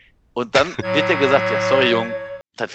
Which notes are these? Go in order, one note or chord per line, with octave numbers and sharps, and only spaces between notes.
A2 F#3 C#5 G#6